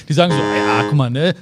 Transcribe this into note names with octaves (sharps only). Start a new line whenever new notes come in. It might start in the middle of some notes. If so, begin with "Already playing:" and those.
G#2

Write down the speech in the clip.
Die sagen so, ah ja, guck mal, ne?